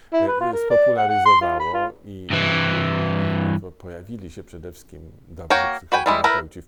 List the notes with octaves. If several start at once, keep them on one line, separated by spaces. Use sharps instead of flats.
E4
B4
F4
A#4
D5
F#5
F#5
C6
F4
B5
F4
G2 E3
A#3 F#4 C#5 G5
F#4 B4 G5 G#5
G3 G#3 E4
E4 A#4 B4